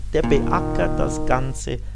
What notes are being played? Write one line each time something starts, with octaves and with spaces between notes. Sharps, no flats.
A#2 D#3